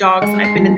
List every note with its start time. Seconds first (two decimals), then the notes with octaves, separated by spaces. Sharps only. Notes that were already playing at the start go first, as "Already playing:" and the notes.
0.22 G#3 C#7
0.44 C7
0.55 F3